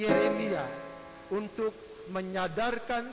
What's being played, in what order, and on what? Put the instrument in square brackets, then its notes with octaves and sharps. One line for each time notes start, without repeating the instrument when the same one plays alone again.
[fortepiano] E3 C#4 C5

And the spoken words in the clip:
Yeremia untuk menyadarkan